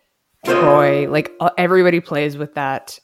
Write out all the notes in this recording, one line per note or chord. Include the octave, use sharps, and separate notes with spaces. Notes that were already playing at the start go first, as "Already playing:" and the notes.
F4 A#4 C5 C#5 D#5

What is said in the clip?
Troy, like everybody plays with that.